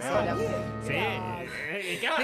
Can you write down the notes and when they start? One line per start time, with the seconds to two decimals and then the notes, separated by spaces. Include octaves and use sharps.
0.14 C#2 A2 D#5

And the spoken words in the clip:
regalo. Sí, gracias. eh, claro.